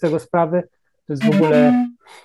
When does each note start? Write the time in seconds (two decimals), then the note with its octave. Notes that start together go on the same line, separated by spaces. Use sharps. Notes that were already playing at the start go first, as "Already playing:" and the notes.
1.21 A3
1.32 G3
1.42 D#4
1.53 B3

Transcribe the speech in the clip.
tego sprawy to jest w ogóle